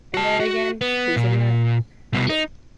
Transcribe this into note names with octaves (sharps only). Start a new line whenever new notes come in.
F#4 A5
F#4
B3
A#2
C2 B2
D#4